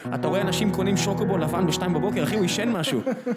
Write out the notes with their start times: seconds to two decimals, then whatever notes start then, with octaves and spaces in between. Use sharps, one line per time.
0.05 B2
0.23 F#3
0.42 E2
0.60 E2
0.80 B2
0.99 E2
1.18 A#3
1.37 E2
1.55 F#3
1.74 B3
1.93 B3
2.11 B2
2.31 B3
2.50 D4